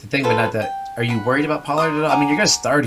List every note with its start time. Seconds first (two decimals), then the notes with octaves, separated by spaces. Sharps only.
0.23 F4 A4 B4 C5
0.62 G5
1.09 F#5 B5
1.78 D5 A#5 C6 D#6
2.09 F#5 G#5 A#5 D6